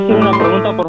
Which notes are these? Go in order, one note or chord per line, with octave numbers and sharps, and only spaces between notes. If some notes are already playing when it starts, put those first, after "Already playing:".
Already playing: G3
A2
D6
C6
A3 D6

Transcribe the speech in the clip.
hacer una pregunta, por